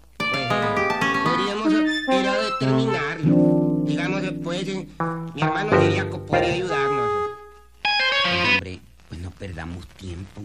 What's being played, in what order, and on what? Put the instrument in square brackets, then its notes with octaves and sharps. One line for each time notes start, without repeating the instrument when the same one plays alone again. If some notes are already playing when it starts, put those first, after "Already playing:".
[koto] D5
F5
G#3
B3
G4
A5
C#4
C#4
B3
[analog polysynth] D#4
A6
C4
C5
E6
C3
A4
[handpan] D#3 F3 C4 D4
[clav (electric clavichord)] E3
D#3
G1 F3 F#4 A#4 E5 G5
D#2 F4 C5 D5 A#5
[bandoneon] G#4
[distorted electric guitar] G#5
C5
C#5
F3
B3